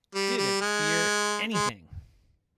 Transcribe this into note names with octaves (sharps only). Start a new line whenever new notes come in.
G3
G3
G#3
G#3